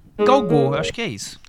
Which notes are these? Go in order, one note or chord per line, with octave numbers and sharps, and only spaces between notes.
G#3 D#4
C#5
A#3
A#4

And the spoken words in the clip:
galgou, acho que é isso.